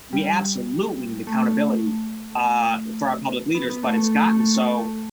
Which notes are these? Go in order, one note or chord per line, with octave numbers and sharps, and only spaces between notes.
G3
A3
B3
B3
A3
A3
A3
A3
A3
A3
A3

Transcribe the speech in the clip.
We absolutely need accountability uh, for our public leaders, but it's gotten so